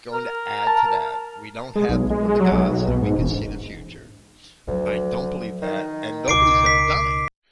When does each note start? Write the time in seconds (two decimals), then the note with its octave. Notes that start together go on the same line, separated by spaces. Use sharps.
0.13 A#4
0.67 A5
1.75 G#3
1.89 B1
2.10 G#3
2.28 G#3
2.40 F#3
2.52 B1
2.71 B1
2.88 B2
3.02 G#2
3.18 E1
4.67 D2 F3 F#3
5.62 D#3
6.28 C#2 B2 D6 C7 D7
6.66 B6